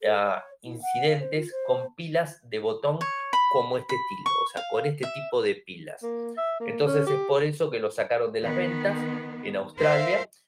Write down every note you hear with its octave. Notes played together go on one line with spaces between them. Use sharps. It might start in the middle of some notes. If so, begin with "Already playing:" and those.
A4
C#5
E4
F#5
F5
C5
F4
C5
C#5
B5
B5
C#6
F5
E5
A#3
E5
A#3
C#4
G4
D#3 B3
A#4 C5 E5 F5